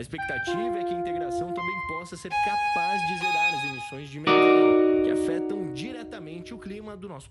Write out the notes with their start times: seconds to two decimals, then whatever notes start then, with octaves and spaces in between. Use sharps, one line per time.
0.18 G5
0.47 F4
1.57 C6
2.31 G#5
3.20 G#5 D#6
4.27 D#4 F#4 A#4 D5